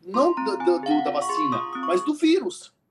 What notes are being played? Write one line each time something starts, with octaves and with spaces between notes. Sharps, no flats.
F4 C6
C4 A#5
C4 G#5
G#4 F5
F#5
F4
C#6
G#4 C6
C#6
F4 D#6
C4 D#6
C#6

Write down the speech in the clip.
não do, do, da vacina, mas do vírus,